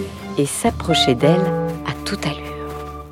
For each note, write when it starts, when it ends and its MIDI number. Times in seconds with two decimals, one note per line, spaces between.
0.90 1.10 77
1.21 1.75 52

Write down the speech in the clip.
et s'approchaient d'elle à toute allure.